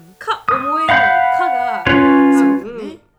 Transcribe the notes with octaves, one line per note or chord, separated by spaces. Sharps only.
D#6
F5 F#5 B5 G6
C#4 F4 B4 C#5